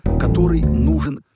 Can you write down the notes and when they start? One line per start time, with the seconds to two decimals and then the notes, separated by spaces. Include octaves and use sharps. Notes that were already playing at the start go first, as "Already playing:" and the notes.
0.06 D#1
0.23 A1
0.63 D2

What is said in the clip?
который нужен.